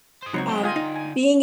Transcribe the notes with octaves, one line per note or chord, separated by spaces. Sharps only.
C5 D#5
C#2 F#3 C4 D#4 F#4
D3 G5
F4 D#5 G#5
D#4
G#5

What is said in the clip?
um, being